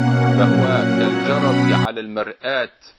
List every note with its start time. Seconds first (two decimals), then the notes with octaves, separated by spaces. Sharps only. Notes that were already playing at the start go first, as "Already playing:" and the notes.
Already playing: B2 A#3 C#4 F#5
0.43 A#2 F#3 A#3 C#4
1.00 B2 F#3 C#4 F#5
1.30 B5